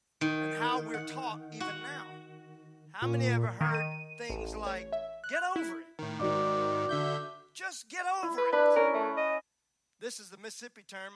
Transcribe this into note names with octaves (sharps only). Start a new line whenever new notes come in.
D#3
F#5
F#4
A#2
D#3
D#7
A1
C#5
E5
F#6
E4
A2 D#3
G#2 D#3 F#4 D5 D6
D3 E5 G6
E4
B4
D4 B4 B5
C#4 A#4
A3
D#5